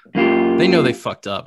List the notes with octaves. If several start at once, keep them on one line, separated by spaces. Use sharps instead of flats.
F#2 A#3 F4 G4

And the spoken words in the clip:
They know they fucked up.